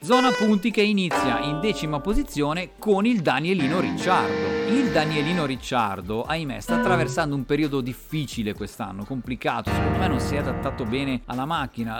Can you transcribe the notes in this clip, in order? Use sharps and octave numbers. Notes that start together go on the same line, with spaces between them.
B4
C#3 G3 D4
F2 G#2
A3 C4 A#4
A#3 B4 D5
C3 F#4
A#1 D#2 G#2 D#3 F3 G3 A#4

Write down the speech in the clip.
Zona punti che inizia in decima posizione con il Danielino Ricciardo. Il Danielino Ricciardo, ahimè, sta attraversando un periodo difficile quest'anno, complicato, secondo me non si è adattato bene alla macchina.